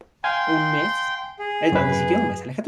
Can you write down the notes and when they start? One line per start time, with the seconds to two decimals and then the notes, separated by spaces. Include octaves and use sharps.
0.24 F5 G5 G#5 C6
1.39 G#4
1.72 F#2 B4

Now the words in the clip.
un mes, es más, ni siquiera un mes, aléjate